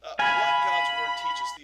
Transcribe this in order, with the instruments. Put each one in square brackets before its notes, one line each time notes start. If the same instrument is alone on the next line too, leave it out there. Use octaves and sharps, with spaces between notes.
[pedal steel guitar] F5 G#5 [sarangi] B5